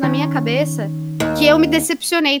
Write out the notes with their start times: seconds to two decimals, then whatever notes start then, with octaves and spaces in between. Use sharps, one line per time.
0.03 D#3 C#4
1.20 D#2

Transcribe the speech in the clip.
na minha cabeça que eu me decepcionei,